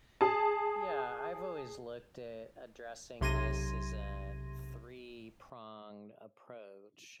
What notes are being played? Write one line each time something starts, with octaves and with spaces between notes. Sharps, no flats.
G#4 A5
B1 C3 C6 G#6 A#6 D#7